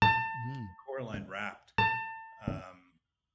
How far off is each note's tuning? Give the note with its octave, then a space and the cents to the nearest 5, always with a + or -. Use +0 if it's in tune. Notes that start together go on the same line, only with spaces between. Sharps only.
A5 +30
A5 +30